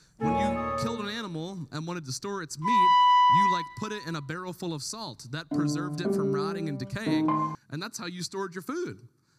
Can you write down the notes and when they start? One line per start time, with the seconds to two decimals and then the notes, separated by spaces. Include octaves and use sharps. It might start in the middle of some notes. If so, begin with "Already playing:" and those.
0.21 D#2 A#2 A4 C#5 G#5
0.55 D#6
2.64 B5
5.51 D3
6.05 G3
7.06 D#3
7.28 C6